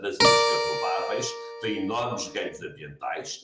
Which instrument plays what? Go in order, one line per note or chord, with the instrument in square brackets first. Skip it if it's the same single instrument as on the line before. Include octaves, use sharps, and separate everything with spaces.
[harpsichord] A#4 D5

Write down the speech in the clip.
nas energias renováveis tem enormes ganhos ambientais,